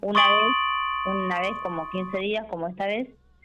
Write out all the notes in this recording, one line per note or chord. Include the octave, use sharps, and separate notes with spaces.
C6 C#6 D#6 A6 D7 F#7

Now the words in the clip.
una vez, una vez como 15 días, como esta vez,